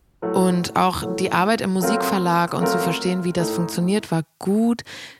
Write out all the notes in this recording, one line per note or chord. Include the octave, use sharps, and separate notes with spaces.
A2 F#3 A3
A2 F#3 A3
F#3 A3 C4 F4 A#4
F#3 A3 C4 F4 A#4
A2 A3 D#4